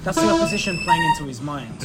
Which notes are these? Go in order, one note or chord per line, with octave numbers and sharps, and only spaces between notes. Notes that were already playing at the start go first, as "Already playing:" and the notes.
E4
E7
A#5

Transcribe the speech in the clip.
That's the opposition playing into his mind.